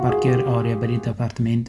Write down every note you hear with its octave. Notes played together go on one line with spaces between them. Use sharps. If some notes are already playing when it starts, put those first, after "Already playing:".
Already playing: F4 F#4
G#4
G4